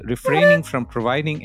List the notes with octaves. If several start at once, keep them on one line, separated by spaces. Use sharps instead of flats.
C5
B4
G4
D5